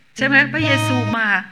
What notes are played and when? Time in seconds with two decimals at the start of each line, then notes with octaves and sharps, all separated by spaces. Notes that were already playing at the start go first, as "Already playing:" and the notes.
0.18 C3 A3
0.59 A2 D#4 D#5